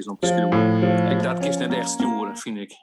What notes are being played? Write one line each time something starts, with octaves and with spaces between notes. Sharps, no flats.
F3
A2
F3
F3
C#4
A#3
A#3